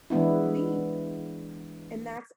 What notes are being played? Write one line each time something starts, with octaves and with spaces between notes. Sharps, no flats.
E3 G#3 B3 D4 E4